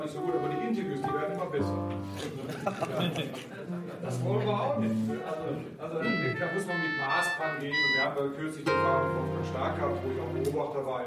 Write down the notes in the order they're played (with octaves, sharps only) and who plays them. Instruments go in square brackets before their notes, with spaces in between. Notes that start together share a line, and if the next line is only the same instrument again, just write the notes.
[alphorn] F#4
G4
[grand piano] G5 D6
[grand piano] G2 [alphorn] F3
[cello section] F3
B2
A2
F#4
[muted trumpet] E5
A4
A4
A5
F#4
B5
[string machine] F#2 D#3 F4 [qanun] G#4 A#4 C5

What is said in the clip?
nicht so gut, aber die Interviews, die werden immer besser. das wollen wir auch nicht. Ne? Also, also da muss man mit Maß dran gehen. Und wir haben kürzlich den Fall mit Wolfgang Stark gehabt, wo ich auch Beobachter war